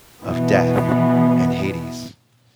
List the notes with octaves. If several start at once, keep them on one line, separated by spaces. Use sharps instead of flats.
B2 E3 B3